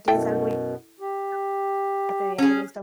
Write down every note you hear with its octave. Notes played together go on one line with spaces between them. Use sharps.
F#2 B2 E4 A4 G5
G4
C#4 G#4